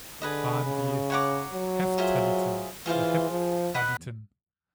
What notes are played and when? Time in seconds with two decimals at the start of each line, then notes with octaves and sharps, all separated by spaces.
0.21 D3 G#4 B4 D#5
0.66 C#3
1.10 C#5 F#5 A#5 D6
1.53 F#3
1.98 F4 G#4 C5 E5
2.86 E3 F4 G#4 C5 F5
3.31 F3
3.74 B4 D#5 F#5 B5